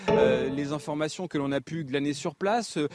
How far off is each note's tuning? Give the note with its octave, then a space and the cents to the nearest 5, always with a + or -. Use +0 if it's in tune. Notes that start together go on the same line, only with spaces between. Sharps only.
A3 +0 D4 -40 G#4 +20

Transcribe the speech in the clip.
Les informations que l'on a pu glaner sur place,